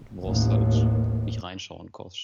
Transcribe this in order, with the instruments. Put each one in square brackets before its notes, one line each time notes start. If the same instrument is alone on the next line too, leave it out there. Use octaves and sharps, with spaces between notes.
[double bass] A1 D#2